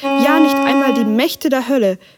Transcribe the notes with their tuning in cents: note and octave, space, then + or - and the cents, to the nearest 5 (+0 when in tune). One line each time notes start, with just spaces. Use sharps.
C#4 -10